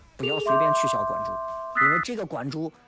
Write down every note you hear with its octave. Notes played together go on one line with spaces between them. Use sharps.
G#4 A4 F7
E5 C6 D6 G6
D#6 E6 F#6 A6 B6 C7